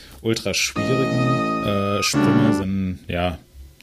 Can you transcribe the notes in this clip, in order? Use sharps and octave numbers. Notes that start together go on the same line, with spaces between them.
A1 D#5 D#6
D2 C#3 G3 D4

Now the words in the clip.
ultra schwierigen äh, Sprünge, sind ja,